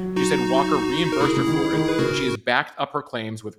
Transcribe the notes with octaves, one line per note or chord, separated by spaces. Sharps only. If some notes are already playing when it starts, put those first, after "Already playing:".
Already playing: F#3
D#4 F#4
A#4
C#3 E4 G#4
C#3
D#3
D#3
B4
C#3 F#4 A#4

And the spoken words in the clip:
She said Walker reimbursed her for it, and she has backed up her claims with